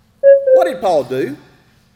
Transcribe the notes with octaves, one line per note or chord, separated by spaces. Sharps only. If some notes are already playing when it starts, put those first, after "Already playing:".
C#5
C5